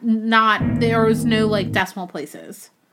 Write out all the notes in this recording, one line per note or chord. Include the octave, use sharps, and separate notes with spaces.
A2 D#3 A#3 B3